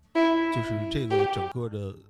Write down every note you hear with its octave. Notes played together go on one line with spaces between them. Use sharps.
E4
G4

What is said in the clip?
就是嗯这个整个的